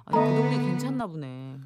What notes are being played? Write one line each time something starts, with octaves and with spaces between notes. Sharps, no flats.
D3 A3 B3 D#5 A#5